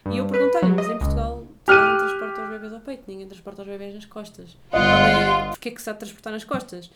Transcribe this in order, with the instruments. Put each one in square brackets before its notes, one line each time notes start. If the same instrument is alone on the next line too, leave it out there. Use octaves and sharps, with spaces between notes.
[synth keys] G2
B4
F#3
D#5
C#2
[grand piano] G4 F6 F#6 D#7
[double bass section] G1 [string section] F4 [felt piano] D#5 [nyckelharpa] F#5